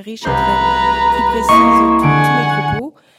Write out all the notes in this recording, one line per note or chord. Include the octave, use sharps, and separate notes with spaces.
C2 B4 C5 A#5
A#3 E4 D#5 C6 C#6 D#6
D3 F#5 G#5 D7